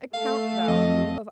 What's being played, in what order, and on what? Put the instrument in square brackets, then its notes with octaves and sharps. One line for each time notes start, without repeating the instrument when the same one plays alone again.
[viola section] A3 [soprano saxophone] F5
[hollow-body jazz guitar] F2 [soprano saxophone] D#5